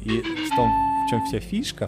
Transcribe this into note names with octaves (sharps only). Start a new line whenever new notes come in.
F#4
E4
D#4
C#4 A5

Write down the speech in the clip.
И что, в чем вся фишка?